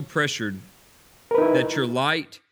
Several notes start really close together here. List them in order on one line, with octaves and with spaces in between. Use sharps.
A#4 B4 D#4 E4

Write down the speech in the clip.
pressured that your light